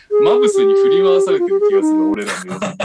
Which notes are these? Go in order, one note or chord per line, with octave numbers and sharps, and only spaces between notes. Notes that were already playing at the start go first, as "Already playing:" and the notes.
G#4
G4
G4
F4
G4
G#4
G4
D#4